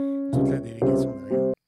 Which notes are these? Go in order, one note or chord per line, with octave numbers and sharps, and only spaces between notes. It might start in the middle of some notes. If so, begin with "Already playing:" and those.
Already playing: C#4 C#5
C#2 C3 G3 C#4
C#2 C3 G3 C4 C#4 C5
C3 G3 C4